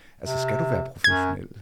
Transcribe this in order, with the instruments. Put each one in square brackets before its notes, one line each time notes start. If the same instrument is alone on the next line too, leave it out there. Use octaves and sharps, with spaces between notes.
[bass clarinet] C3
[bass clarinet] F#2 [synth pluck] G#6